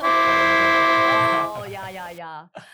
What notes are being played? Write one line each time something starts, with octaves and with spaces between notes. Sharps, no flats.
E4 C5 D6